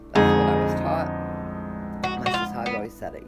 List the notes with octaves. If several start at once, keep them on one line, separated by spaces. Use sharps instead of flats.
F2 D3 G#3 D#4 G#4
F#4
F#4
F4
B3